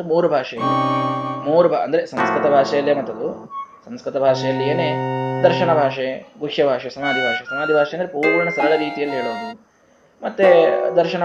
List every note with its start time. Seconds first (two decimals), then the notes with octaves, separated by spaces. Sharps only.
0.58 C3 C#4 D#4 D5 G5 C#6
2.17 A2 F3 A3 A#3 F#4
4.27 C3 F#5 A#5
7.03 F#5
7.48 F6
8.23 G#4 C5 D5 C7
8.60 D#4 G4 F5 G#5
9.05 F5 A#5
10.42 F#4 B4 C#5 D5 F5 G5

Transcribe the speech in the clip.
ಮೂರು ಭಾಷೆ ಮೂರು ಭಾ ಅಂದ್ರೆ ಸಂಸ್ಕೃತ ಭಾಷೆಯಲ್ಲೇ ಮತ್ತದು. ಸಂಸ್ಕೃತ ಭಾಷೆಯಲ್ಲಿ ಏನೇ? ದರ್ಶನ ಭಾಷೆ, ಗುಹ್ಯ ಭಾಷೆ, ಸಮಾಧಿ ಭಾಷೆ. ಸಮಾಧಿ ಭಾಷೆ ಅಂದರೆ ಪೂರ್ಣ ಸರಳ ರೀತಿಯಲ್ಲಿ ಹೇಳೋದು. ಮತ್ತೆ ದರ್ಶನ